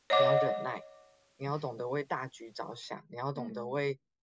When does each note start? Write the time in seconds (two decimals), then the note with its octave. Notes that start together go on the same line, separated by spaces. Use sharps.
0.10 C#5 D#5 F#5 D6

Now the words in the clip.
你要忍耐，你要懂得为大局着想，你要懂得为。